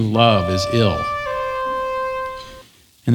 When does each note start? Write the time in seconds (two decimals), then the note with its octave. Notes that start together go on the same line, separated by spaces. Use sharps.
0.16 D5
1.26 C5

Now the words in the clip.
love, is ill. And